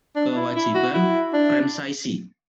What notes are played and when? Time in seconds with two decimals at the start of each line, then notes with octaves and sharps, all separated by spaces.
0.16 D4
0.35 E4
0.55 E4
0.75 F#4
0.93 E4
1.33 D4